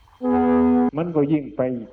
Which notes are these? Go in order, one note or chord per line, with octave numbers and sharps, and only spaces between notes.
B3 G#4